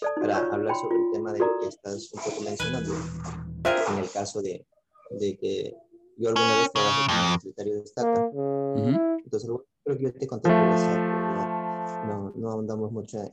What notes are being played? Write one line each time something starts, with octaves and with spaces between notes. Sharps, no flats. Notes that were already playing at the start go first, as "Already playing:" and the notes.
A4 D5 A5
D#4 F#4
F4 C#5 D5 C#6 E6
G5 A5 B5 C6
F4
F#4 A4 A#4 D5 A#5
D#1 E3 B4 G#5
D4 F4 G#4 A#4 C5 E5 G5
C#4
C#3
F2
A#3
C#3
E4
F3 A3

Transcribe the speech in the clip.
para hablar sobre el tema de lo que estás un poco mencionando. En el caso de, de que yo alguna vez trabajé como secretario de estaca. Entonces, creo que yo te conté por WhatsApp, pero no, no, no ahondamos mucho